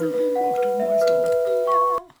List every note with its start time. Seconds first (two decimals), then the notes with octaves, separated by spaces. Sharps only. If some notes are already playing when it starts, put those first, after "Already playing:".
Already playing: B4
0.14 B4
0.35 F#5
0.58 B4
0.80 E5
1.01 B4
1.24 B4
1.45 B4
1.67 C#6